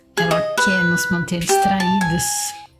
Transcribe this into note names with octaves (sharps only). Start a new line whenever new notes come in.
G#4
D#5
B4
G4
A5
G#5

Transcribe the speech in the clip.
Ela quer nos manter distraídos